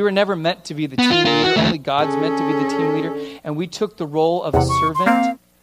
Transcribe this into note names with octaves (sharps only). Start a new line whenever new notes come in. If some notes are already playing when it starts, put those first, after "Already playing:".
B3
F4
F4 A#4
F#4
D#2 A3
D3 C#4 G#4 A4
E2 C3 F#5
C#6
C6
A#3 C4 F5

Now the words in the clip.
were never meant to be the team leader, only God's meant to be the team leader, and we took the role of a servant